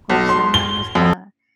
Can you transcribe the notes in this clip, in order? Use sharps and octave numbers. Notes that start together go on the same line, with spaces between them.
B1
C6
G7
F2